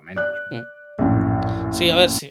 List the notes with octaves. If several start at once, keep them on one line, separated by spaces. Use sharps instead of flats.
D5 F#6
A#1 F#2 A2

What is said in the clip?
menos. Sí, a ver, sí,